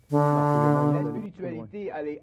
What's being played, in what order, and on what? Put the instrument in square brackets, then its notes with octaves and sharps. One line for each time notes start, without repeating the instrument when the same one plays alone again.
[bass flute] D3